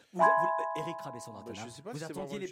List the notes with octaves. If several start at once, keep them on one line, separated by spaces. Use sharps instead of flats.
E5 G#5 B5 C6 G#6